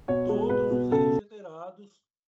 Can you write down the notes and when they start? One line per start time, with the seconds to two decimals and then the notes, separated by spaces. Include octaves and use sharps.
0.08 B2 C#5
0.29 G#3
0.49 B2 B4
0.71 B2
0.91 C#3 A4